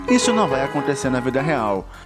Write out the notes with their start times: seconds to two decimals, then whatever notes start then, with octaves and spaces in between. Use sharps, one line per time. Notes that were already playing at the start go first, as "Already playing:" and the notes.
Already playing: F#2
0.08 B4
0.21 G#3 G#4
0.29 B4
0.51 D#3 G#4
0.64 B4
0.76 F#2 G#4
1.09 F#2
1.38 F#2 F#4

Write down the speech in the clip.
Isso não vai acontecer na vida real.